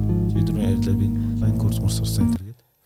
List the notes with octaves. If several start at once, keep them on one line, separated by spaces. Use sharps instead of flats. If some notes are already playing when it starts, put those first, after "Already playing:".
Already playing: G#1 G#2
F3
E3
A#3
A1 A2
A#3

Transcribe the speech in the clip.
өдрийн ярьлаа би онлайн курс мөр сурсан энэ гэдэг.